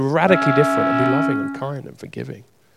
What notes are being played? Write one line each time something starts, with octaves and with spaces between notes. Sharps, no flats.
C#4 E5